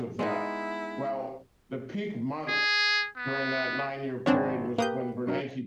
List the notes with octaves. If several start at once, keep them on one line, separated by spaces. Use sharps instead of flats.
G#3 B3 D#4 E4
G#4
B3
G#1 C4 D4 C#5 G#5 A5
A#3 G4 B4 D#6 G6
F#3 D4 A#4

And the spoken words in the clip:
of that. Well, the peak month during that nine-year period was when Bernanke